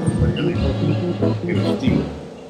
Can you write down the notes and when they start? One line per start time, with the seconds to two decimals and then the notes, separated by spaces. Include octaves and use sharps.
0.18 D#2
0.39 D3 F3
0.60 D#2
0.82 D3 F3
1.01 F3
1.22 G#3 B3 E4
1.43 F3
1.64 G#3 B3 E4